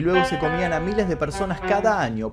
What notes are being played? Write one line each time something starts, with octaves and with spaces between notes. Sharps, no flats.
C4
B3
G3
F#3